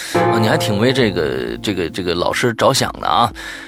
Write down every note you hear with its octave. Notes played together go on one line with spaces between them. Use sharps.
A#2 F3 A4 D5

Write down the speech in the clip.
啊，你还挺为这个这个这个老师着想的啊！